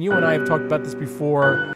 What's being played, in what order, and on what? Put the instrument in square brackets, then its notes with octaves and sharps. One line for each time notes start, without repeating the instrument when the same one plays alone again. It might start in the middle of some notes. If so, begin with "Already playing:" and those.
[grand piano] B2 G3 C#4 [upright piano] F#6
[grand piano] G2 D3 A#3 [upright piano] F#6